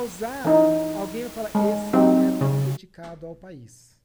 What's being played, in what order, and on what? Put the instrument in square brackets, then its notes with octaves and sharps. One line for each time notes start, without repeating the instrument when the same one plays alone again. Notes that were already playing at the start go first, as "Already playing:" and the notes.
[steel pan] E3 D#4
G#3
[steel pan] F#3 D#4 G4 [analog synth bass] C4
[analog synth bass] C#3